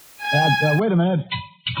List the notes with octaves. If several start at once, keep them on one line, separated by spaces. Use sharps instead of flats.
G#5